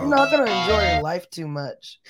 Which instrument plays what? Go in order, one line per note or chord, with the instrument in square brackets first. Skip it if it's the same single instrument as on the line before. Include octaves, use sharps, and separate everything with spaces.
[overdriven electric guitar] E5
[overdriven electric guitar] F#4 B4 [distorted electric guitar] F5
[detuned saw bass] D#2 [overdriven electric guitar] D#4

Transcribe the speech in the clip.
You're not going to enjoy your life too much.